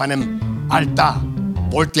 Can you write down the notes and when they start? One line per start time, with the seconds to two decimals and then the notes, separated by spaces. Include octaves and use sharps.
0.21 A3
0.41 A2
0.56 D3
0.73 C#4
0.87 C3
1.01 D2
1.15 C3
1.37 G3
1.56 F2
1.69 D2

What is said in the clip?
einem Altar. Wollte